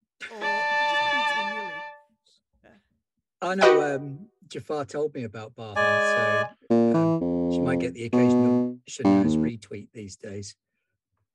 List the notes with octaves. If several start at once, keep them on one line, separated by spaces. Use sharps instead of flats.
D5 A5
F#4 G4 B4 D#5 F#5 G5
G#3 D5 G#5
A#2
E3
F2
B2
G2
D#2